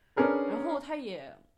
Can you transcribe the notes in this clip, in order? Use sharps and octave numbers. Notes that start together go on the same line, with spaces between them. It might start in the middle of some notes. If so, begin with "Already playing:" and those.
C#4 D4 G#4 A#4 B4